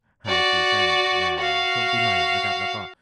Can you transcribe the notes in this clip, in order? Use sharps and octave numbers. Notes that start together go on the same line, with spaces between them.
F#4 D5
F#4 F5